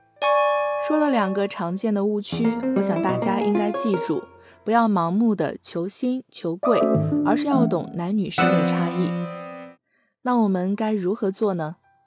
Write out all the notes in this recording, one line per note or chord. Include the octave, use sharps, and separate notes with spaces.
D5 G#5 C#6
E2
A#3
C4
G3
E4
B2
A#3
G#4
F4
C#5
A#4
D5 E5 D6 D#6
A3 C#4 F#4 A4 C5 E5
G#2 D#3
D4
E3 A3 C#4 E5 F#5
F3 B3 C4 D5 F#5 E6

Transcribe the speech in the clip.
说了两个常见的误区，我想大家应该记住，不要盲目的求新求贵，而是要懂男女审美差异。那我们该如何做呢？